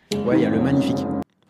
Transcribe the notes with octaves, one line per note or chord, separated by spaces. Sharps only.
F#1 G#3
D#3
C4
F2
C4
F#3 C#4
F#1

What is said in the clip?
Ouais, il y a le magnifique.